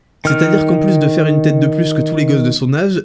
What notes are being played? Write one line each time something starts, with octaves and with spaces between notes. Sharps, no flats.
D#3 F6